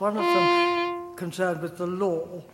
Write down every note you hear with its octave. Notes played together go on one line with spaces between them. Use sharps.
F4